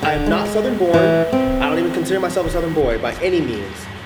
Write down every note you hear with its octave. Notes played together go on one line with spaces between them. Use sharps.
D3
G#3
E3
C4